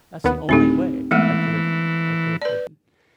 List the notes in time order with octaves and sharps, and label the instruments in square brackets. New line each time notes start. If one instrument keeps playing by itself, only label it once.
[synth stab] D#2 B3
[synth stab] D2 A2 [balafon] C4 D#4 G4
[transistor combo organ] E3 [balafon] G#3 A3 B3
[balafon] B4 D5